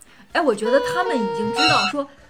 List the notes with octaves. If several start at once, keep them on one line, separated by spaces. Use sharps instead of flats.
B4
A#4
F#5 E6 F6